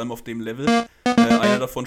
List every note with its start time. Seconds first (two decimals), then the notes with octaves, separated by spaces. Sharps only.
0.67 A#3
1.06 B3
1.18 A#3
1.31 A#3
1.43 G#3